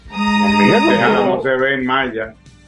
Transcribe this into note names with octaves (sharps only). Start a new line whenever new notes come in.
G#3 A#5 D#6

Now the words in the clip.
Miguel Tejada no, se ve en Maya.